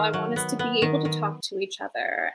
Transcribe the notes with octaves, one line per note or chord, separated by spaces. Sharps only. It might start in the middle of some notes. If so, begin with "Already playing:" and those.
Already playing: D#3 F5
F#3
B3
B3
D#3
D#3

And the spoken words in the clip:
I want us to be able to talk to each other.